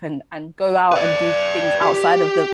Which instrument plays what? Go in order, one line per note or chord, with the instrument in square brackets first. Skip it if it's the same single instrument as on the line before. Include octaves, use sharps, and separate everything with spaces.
[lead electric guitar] B4 D5
G4